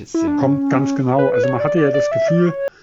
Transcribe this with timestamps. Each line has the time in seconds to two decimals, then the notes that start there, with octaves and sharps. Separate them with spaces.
0.14 E4
0.27 D4
0.41 C#4
1.18 B4
1.33 B4
1.43 C#5
1.60 D5
1.78 D5
1.94 D5
2.12 E5
2.28 D5
2.46 C#5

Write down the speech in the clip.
ist, ja. kommt. Ganz genau. Also man hatte ja das Gefühl